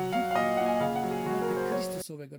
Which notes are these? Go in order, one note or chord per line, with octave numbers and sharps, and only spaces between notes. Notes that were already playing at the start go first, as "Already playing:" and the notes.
Already playing: F#3 F#5
F#3 F5
F5
A#2 D#5
A#2 F#5
G#5
C#3 F5
F#5
F#3
G#4
F#3 F#4
A#4
F#3
C5
F#3 C#5